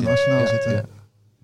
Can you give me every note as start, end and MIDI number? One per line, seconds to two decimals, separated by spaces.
0.06 0.79 73